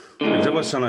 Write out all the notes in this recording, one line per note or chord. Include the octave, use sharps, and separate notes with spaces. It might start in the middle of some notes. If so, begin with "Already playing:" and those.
F#2 A2 D3 G#3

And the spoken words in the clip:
kyllä se voisi sanoa,